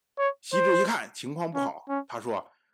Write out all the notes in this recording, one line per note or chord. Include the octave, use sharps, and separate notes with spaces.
C#5
C5
C#4
C#4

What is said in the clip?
西至一看情况不好，他说